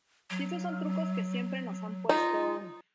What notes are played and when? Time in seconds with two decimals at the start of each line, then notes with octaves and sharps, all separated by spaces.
0.30 F#3
2.09 D#4 F4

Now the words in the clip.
Y esos son trucos que siempre nos han puesto